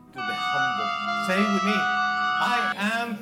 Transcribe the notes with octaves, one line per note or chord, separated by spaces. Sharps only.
F#5 D6
D#6
D#6
E6
F5 D#6
F5
E5 D6
D#6
F#5
D#6
D6
E6
F#6
G#6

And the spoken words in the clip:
to the humble. Say with me, I am